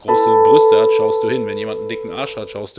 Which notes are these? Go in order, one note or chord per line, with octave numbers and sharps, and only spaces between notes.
A4 B4